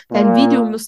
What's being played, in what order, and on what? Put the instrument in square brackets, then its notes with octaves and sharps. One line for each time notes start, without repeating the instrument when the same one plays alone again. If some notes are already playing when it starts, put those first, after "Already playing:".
[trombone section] A#2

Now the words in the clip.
dein Video muss